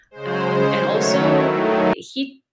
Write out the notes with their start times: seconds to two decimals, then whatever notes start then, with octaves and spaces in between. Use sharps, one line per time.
0.11 C#3 G#3 C5
0.46 C5
0.79 D#3 F#3 A3 C#5
1.14 E4
1.47 D#3 F#3 A3 D#4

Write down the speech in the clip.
um, and also he